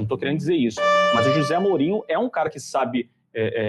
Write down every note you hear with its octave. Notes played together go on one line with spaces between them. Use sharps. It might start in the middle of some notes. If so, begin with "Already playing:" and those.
D5